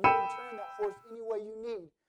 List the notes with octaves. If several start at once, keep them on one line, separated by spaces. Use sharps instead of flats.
G5 B5 E6 C#7 D#7 E7